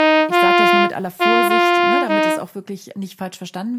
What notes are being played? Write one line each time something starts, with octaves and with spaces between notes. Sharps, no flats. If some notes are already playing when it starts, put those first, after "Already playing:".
Already playing: D#4
F4
F4
F4
D#4